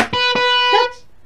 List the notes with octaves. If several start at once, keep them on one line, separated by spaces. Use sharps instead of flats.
B4
B4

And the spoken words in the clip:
一つ